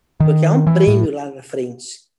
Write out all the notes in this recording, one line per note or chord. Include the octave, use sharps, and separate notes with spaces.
D#3
E3
A2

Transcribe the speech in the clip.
Porque há um prêmio lá na frente.